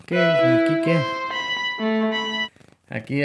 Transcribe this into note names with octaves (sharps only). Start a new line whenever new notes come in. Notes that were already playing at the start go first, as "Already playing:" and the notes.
B4 E5
E4
C5
B5
A3
B5